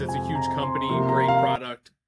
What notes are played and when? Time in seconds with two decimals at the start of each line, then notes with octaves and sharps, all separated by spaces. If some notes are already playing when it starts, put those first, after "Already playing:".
Already playing: F2 C3 F3 G#3
0.08 G#5
0.35 A#5
0.62 C6
0.89 C3 F3 A#3 C6
1.09 A#5
1.28 F5